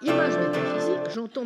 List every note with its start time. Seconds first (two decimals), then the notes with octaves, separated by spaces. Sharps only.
0.07 C3 F3 A3 D4 A4 D5
0.23 D5
0.38 C5
0.53 C3 F3 A3 D4 A4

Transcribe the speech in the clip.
image métaphysique, j'entends